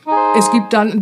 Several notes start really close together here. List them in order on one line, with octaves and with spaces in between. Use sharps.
D#4 G#4 C5